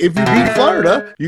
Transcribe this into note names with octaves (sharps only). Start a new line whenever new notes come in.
C3
B2
A#2
A3
G#3